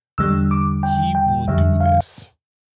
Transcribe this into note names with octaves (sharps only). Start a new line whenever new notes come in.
E2 D3 G3 E6
D6
G5
G5
F2 D3 G3 E5
F5